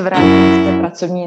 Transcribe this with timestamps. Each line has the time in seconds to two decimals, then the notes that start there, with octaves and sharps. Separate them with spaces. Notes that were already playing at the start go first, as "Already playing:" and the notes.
0.13 F#2 E4